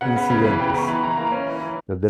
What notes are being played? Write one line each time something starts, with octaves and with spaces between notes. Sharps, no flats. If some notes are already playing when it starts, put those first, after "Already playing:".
C#3 F#5
B3
C#3
E3
C#3 G5
A#5
B3 C#6
E3 B5
E3 A#5
A#3 A#5
C#4
E3
E3